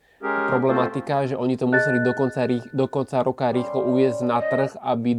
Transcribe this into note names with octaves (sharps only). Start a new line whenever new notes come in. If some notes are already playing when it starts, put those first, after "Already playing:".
G#3 C#4 G4 G#4 A#4
A3 C4 F4 A4 C5
G#4 D#5 A5 F#6 A6
G3 C#4 C6
D#5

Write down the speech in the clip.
problematika, že oni to museli do konca, do konca roka rýchlo uviezť na trh, aby